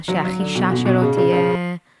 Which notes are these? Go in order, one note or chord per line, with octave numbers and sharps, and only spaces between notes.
F#3
F#3
D3
B2
B2
B2
C#3
C#3
C#3